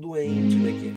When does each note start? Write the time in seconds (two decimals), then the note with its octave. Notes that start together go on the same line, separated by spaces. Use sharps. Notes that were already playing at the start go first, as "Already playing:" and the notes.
0.22 G#2 G#3 C4 A#4
0.51 A#4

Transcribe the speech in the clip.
doente, né? Que,